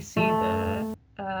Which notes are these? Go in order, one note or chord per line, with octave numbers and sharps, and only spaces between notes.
A3